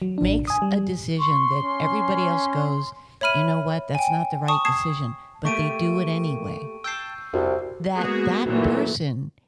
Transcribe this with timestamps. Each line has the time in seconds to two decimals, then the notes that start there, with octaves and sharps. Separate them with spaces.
0.02 F#3
0.18 A1 D4
0.47 G#5 D#6
0.62 G3
1.19 C6 C#6
1.63 C#4
3.21 C#5 E5 B5 F6 D#7
3.95 G5 G#5
4.48 A5 C#6 D#6
4.65 A5 D#6 G#6 C7 E7
5.45 A3 A#3 G4 C#6 D7 D#7
6.84 G5 A5 E6 G6 C7
7.33 C2 F2 F#4
7.95 G#3 A#3 B3 F#4 G#4
8.45 B1 A#2 E3 F#3 A3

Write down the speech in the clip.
makes a decision that everybody else goes, you know what, that's not the right decision, but they do it anyway, that that person